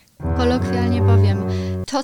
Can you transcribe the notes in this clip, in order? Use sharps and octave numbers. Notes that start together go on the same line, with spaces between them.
E2
F#2
G2
F#2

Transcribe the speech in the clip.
kolokwialnie powiem, to,